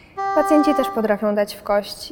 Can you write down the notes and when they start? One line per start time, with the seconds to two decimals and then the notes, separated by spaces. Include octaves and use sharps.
0.17 G4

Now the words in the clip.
Pacjenci też potrafią dać w kość.